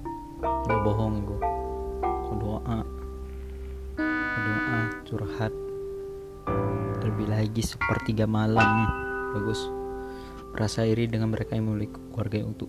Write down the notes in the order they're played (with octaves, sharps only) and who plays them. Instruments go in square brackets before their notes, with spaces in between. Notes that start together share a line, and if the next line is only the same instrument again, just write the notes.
[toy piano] E4
A#4 E5 A#5 D6
G#4 A4 C5 G#5 B5
A4 F5 A5
F4 A#4 F#5 G5 A5 D6
[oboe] B3 [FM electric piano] D#4
[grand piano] A1 G2 B4 D6
A#5 C#6 F6 B6 C7 D7
[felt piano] G5 B5 D#6 F#6 E7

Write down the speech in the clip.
Bohong gue. Kau doa. Kau doa curhat. Terlebih lagi sepertiga malam. Bagus. Merasa iri dengan mereka yang memiliki keluarga yang utuh.